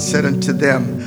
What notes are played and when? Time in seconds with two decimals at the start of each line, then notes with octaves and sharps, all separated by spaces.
0.08 F#3
0.57 C#3
0.74 C#3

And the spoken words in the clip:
said unto them,